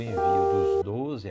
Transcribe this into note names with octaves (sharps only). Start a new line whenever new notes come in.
G4 A#4 F5